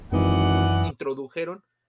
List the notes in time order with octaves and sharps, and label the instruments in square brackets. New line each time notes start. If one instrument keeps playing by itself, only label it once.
[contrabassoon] G#1 [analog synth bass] F#2 [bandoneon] E3 [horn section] D5 D#5 F#5